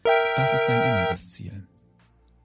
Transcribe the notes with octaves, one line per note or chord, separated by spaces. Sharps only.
A#4 E5 G5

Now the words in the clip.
das ist dein inneres Ziel.